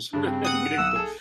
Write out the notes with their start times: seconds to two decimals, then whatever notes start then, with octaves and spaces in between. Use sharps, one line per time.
0.13 G2 C#3 D4
0.26 C4
0.44 F#5 D#6
0.78 B1 E6
0.96 G#4 A4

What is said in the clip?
sí, en directo.